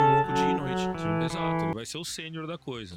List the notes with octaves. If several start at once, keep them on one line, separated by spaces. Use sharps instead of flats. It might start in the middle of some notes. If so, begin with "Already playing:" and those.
Already playing: C#3 C#4 A4 A5
F#3
F#3
E3
E3